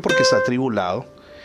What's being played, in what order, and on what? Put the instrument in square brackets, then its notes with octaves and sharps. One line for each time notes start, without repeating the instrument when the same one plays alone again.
[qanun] C5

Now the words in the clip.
Porque está atribulado, y